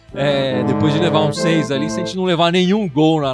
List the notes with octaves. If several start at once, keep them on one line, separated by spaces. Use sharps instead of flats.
D2 D3 G3
G#2 D3
E3 G3 A3 C5
A2 A3 C5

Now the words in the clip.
é, depois de levar um seis ali, se a gente não levar nenhum gol na,